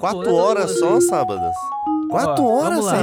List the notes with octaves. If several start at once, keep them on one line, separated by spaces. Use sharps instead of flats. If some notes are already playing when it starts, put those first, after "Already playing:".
A#4
G4
A#4
F4
F#5
F#5
C#6
G#5
D#4
F5
F#5
G#4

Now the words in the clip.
quatro não é todo horas mundo só, sábadas. Quatro Ó, horas, vamos lá.